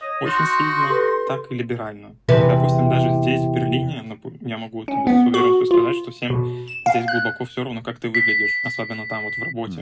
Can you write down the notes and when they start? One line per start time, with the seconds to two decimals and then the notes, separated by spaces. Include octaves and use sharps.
0.02 C#5 D#5
0.26 D#4 F#4 C6
0.87 G4 A4 B4
2.29 E2 C3 B4
4.88 C#4
5.07 B3
5.34 F#4
5.71 F4
6.30 B2
6.68 E7
6.86 F5
7.08 F#6
8.15 B6